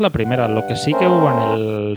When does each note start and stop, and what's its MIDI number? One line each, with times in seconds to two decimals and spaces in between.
0.24 0.87 43
0.24 0.87 78
0.92 1.54 57
0.92 1.54 60
0.92 1.54 61
0.92 1.54 70
0.92 1.54 72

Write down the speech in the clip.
la primera. Lo que sí que hubo en el